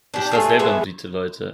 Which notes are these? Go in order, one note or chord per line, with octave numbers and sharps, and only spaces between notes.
D4 G4
A3 F4 G#4
G#3 B3 E5 G#5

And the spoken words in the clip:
Ich war selber ein Brite, Leute.